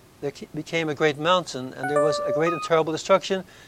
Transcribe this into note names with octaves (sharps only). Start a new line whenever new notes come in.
F#5
D5
D#6